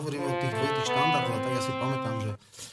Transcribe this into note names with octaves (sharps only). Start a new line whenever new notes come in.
F3
A3
B3
C4